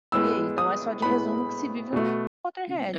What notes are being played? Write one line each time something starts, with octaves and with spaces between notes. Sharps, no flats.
A2 G#3 B3 E6
D#6
A2 G#3 B3 B5
B2 A3